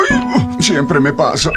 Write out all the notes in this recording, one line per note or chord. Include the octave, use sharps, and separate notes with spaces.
B3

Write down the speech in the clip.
Siempre me pasa.